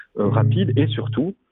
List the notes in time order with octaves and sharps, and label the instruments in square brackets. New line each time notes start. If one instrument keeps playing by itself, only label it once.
[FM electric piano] A2 C#3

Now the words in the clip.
euh, rapide. Et surtout,